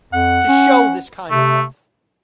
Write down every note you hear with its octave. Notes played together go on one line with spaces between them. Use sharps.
F2 F#5
C#4
C3 A3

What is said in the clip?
to show this kind of love.